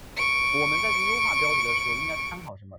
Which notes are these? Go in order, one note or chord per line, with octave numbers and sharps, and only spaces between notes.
C#6 D7